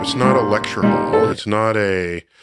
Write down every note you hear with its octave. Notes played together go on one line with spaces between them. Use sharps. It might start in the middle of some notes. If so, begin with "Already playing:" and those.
Already playing: A#2 C#4 D4
A#2 G3
A#2 G3 D#4
A4